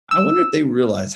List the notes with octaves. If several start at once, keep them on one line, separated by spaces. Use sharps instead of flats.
E6